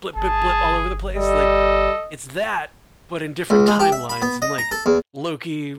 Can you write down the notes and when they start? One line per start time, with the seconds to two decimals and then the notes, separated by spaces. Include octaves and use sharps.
0.16 G1 G#4 A5
1.16 G3 A4 D#5
3.50 C#2
3.68 G#3
3.80 G4
3.92 E5
4.09 B5
4.22 B3
4.42 D#5
4.58 A#5
4.71 A4
4.86 E2